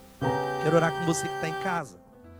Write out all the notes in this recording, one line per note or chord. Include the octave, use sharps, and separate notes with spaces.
C#3 B3 G4 A#5 G6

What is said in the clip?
Quero orar com você que está em casa.